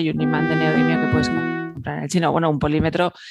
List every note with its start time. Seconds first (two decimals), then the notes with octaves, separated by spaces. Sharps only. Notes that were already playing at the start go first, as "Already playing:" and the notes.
0.19 B3 G4
0.38 E3
0.57 B3
0.75 B3
0.94 G#3 F#4
1.13 B3
1.31 E3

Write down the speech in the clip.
Y un imán de neodimio que puedes comprar en el chino. Bueno, un polímetro